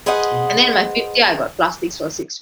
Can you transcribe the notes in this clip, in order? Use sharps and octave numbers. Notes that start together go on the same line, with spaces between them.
G#4 B4 C5 D#5 F#5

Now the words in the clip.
Mhm. and then my fifth year, I got plastics for six